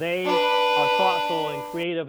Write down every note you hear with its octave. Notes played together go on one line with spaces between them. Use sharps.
D4 B4